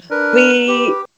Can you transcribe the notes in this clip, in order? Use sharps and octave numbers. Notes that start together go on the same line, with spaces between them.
D4 A#4 B4
G4 B4